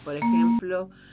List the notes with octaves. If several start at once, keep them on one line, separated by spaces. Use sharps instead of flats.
A#3